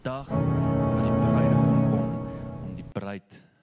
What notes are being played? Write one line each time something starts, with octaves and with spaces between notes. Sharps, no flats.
F#1 E2 B2 D#3 A3 C#4